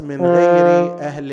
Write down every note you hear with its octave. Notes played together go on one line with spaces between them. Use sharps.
F3